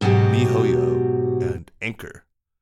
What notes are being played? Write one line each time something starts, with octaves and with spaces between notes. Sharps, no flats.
G#2 B2 F#3 F#4 G4